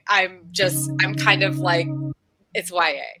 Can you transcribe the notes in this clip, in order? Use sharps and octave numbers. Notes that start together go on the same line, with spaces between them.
C#3 D#4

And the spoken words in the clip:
I'm just I'm kind of like it's YA,